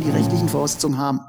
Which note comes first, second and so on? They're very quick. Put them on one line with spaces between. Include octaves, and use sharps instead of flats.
F3 C#3 A2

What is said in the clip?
die rechtlichen Voraussetzungen haben.